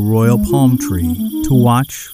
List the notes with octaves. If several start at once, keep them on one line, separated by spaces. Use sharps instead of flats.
G#3
F4
C4
D4
B3
A3
D#4
G#3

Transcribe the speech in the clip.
royal palm tree to watch